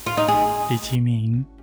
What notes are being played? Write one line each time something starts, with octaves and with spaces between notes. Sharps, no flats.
F4
D#4
G#4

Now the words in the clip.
第七名